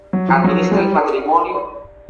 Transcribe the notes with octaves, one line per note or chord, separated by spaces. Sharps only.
F#3
F3
F#3
G#3
G3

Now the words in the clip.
administra el patrimonio